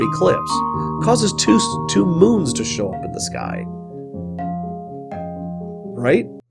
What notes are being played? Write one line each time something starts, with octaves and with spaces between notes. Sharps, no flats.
D#3 C6 D#6
D#2 C6 D#6
A#3 A#5 C#6
D#2
D#3
D#2
A#3 A#5 C#6
D#2
D#3
D#2
A#3
D#2
C#3 F5
F2
F3
G#3
C#3
F2
F3 F5
G#3
C#3
F2 D#5 G5
F3
G#3
G3
C#3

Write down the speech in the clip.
eclipse, causes two, two moons to show up in the sky. Right?